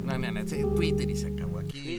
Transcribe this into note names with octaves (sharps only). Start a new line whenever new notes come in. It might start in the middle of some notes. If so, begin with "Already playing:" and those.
Already playing: A#1 A#2 F3 G#3 G4
D2 D3 G3 A#3 G#4
G4
G#4
G#1 G2 D3 F3